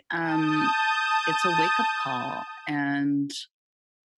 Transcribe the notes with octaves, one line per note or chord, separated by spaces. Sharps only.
A5 D#6 G6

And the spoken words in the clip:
um, it's a wake up call and